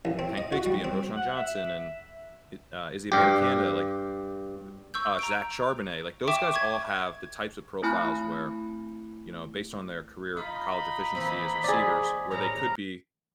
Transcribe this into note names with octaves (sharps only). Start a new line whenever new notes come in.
A1
C4
D#5
F#4
G3
C4
F#5
E5
G2 G4
C#6 E6 G6
A#5 D7
E5 G5 C#6 D6 E7
C#6 G#6
A3 C4 E4 G#5 B5 F#6
D#4 F4 B5
E3 A#3 C4
G#3 C4 G#4 D5
A2 G3 A#4 A#5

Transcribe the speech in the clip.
Tank Bigsby and Roschon Johnson and uh, Izzy Canada, like uh, Zach Charbonnet, like those guys all have the types of profiles where, you know, based on their career college efficiency as receivers, where they could be